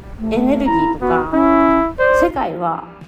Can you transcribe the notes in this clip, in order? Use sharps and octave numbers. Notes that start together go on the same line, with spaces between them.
A3
E4 A#5
B3 F#4
C#4 E4
C5 D5